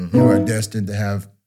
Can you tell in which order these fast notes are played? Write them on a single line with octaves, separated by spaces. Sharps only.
B3 D#4 E5